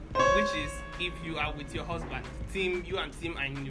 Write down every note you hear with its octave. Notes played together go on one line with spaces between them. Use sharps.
C5 C#5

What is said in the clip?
which is if you are with your husband, team, you and team are in the